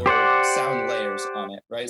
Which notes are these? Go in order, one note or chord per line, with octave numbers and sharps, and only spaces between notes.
G4 C5 D5 F#5